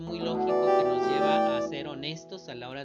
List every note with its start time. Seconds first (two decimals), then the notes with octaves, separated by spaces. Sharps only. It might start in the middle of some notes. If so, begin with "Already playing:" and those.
0.07 A2
0.21 B2
0.35 D3
0.48 E3 D5
0.66 G4
0.84 G4
1.02 A2 G5
1.20 D5